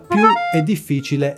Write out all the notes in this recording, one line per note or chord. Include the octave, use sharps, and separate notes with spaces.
F4
G#5
A4
A#5
F5